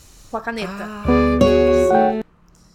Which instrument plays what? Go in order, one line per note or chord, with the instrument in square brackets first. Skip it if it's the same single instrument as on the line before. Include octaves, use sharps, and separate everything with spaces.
[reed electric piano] D2 B3 [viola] G#4 D5
[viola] F#4 G#4 [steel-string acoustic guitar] C#5
[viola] A3 [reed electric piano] F#5 G5